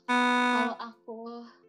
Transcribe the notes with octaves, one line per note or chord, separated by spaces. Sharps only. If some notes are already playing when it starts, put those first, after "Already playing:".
B3